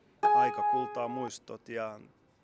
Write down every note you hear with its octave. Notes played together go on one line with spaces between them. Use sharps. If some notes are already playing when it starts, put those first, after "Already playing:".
G#4 G#5